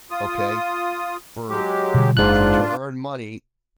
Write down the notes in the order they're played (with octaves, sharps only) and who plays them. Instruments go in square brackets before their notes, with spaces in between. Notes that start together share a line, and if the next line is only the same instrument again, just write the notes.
[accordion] F4 D#6
F#3 G#3 G4
[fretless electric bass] B2 D3 G3
[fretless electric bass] F#1 [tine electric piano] G#2 F#6 [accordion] D4 F4